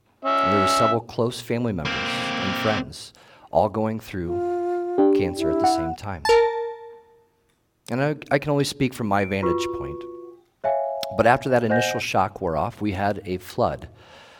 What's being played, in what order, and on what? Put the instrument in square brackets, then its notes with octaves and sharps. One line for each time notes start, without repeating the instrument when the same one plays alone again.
[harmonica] C#4 E5
[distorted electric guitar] A#3 C4
[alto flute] F4
[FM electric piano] D4 G4
[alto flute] E4
[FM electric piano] F#5
[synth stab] A#4 A5
[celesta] D7
F4 F#4 B4 C#6
C#5 E5 F5 G#5
C5 D#5 F#5 G#5 G6 A#6